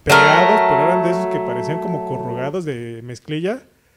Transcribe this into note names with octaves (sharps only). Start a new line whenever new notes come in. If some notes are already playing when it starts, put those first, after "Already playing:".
F#3 A3 A#4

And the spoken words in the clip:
pegados, pero eran de esos que parecían como corrugados de mezclilla.